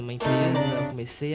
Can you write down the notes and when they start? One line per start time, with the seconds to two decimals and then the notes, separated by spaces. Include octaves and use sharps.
0.20 C3 A3 A#3 D4 D#4
0.55 C#3 D4 D5 A#5